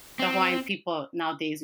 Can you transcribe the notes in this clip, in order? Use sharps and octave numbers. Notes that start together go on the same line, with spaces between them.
C4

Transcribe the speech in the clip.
the Hawaiian people nowadays.